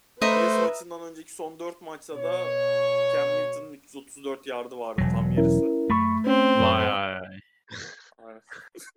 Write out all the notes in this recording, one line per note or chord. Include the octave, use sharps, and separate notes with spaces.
A3 B4 C5 D#5 E5 A#5
B2 C#5
E1 F#3
C#4 E4 A#4
F#2 A3 B5 C#6
C4 C#4
F#2